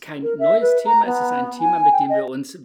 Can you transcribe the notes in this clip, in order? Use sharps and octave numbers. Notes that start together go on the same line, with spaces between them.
A#4
E5
B4
A#5
B3
G#5
G5
D#5